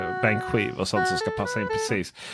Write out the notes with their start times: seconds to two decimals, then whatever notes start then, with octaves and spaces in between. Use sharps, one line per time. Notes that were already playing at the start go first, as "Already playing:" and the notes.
Already playing: F#4
0.96 F#4
1.20 A4
1.45 B4
1.70 A4
1.89 B3